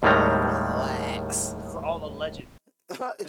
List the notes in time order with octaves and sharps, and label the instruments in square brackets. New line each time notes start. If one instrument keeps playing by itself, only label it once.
[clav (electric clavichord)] D#2 A2 D#3 G3 G#3 A#5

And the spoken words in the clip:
Oh, relax. This is all alleged.